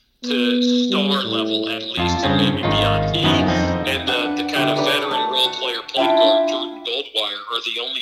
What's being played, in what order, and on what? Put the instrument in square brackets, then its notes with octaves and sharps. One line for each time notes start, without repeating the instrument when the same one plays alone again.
[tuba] B3
G3
A2
[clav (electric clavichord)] F2 F4 A5
G2 C#3 C4 C#4
G#1 D#3 D#4 F4
F#2 D#3 F3 B3 D#4 E4
F2 C4 D#4
[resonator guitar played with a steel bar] D4 B4 F#5
B2 D3 G3 E4 G4
D#4 G4 A4 B4 C#5 D5
A3
F#4
D4 E4 F4 E5 G5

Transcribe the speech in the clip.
to star level at least and maybe beyond. He and the, the kind of veteran role player point guard, Jordan Goldwire, are the only